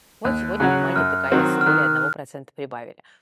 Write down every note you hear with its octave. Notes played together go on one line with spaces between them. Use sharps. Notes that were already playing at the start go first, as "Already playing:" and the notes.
D#2 F#6
C#3 F#3 C#4 F#4 F#6
F#2 F6
D#3 F#3 C4 F#4
F6
D#3 F#6